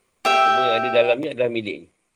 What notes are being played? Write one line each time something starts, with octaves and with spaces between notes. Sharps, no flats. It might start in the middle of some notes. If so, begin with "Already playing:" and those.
G4 E5 G5